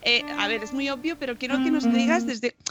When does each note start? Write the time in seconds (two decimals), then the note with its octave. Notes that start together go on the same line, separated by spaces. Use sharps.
0.18 D4
1.51 C4
1.83 A#3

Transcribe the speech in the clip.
eh, a ver, es muy obvio, pero quiero que nos digas desde